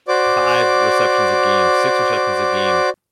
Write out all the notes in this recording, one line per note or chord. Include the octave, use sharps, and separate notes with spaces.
F#4 C5 D5 D6